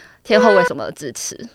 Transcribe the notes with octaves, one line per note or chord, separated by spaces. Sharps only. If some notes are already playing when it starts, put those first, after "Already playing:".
B4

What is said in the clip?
天后为什么的支持，